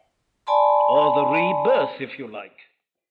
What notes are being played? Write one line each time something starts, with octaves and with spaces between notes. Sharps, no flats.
D5 G#5 A5 B5 C6